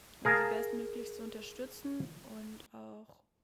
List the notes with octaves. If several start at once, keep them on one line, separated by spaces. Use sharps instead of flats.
G#4 A#4 F5 G#5 A5